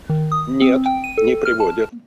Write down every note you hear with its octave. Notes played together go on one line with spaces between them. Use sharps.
D#3
D#6
C4
G5
D#7
A4
F6
A5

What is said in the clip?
Нет, не приводит.